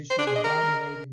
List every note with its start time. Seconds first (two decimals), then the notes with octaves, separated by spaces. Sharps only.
0.10 C5
0.19 D4
0.27 G#4
0.36 D#5
0.44 A#4